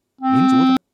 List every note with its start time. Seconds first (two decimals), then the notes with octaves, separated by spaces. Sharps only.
0.21 C4